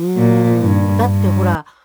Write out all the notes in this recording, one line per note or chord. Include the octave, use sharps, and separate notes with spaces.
A#2
G2
G2